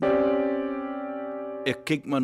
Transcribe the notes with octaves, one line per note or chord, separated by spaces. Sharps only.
C4 C#4 G4 D5